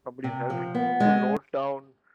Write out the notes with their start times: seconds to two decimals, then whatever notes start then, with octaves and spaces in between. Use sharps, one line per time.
0.24 C3
0.50 F3
0.75 B3
1.00 G#3